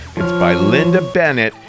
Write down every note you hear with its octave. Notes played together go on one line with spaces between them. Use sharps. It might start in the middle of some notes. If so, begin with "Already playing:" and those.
F3 C#5 F6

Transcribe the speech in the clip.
It's by Linda Bennett.